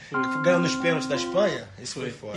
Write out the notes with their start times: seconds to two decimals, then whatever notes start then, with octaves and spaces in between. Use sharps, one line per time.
0.14 C4 C6 F6
0.48 C4
0.80 C4
1.14 F4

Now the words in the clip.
foi. Ganhando os pênaltis da Espanha, esse foi, foda.